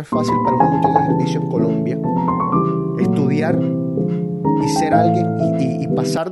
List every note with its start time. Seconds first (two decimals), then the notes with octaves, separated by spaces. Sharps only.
0.12 A#2 G3 B3 C6
0.28 B5
0.45 A#5
0.60 E3 G#3 C#4 G#5
0.72 A5
0.84 G#5
0.96 G#5
1.08 C#3 E3 G3 B3 A5
1.56 C#3 E3 A3 C#4
2.04 C3 F3 G#3 B3 A5
2.16 A#5
2.28 C6
2.40 C#6
2.52 C#3 E3 G3 D6
3.00 A#2 F#3 A3
3.49 C3 E3 G3 C4
3.96 D3 F3 G#3
4.45 D#3 G#3 C#4 A#5
4.60 A5
4.76 G5
4.92 A2 E3 A3 F5
5.40 E3 A3 C4 E5
5.88 C3 D#3 G3 B3